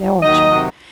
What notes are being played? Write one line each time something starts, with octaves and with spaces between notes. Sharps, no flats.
D#2 D#3 F#3 D#4 D#5
C3 D#3 F#3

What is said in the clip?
é ótimo.